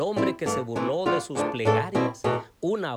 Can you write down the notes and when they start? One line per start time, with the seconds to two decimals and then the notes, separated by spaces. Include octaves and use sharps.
0.16 G3 C4 E4
0.46 G2 E3 A3
0.76 C3 E3 A3 C4 E4
1.06 D2 D3 G3 B3 F4
1.35 E2 D3 F3 A3 D4
1.65 A2 E3 A3 D4 A4
1.95 B2 G3 C4 E4
2.24 E2 B2 A3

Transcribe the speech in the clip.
hombre que se burló de sus plegarias, una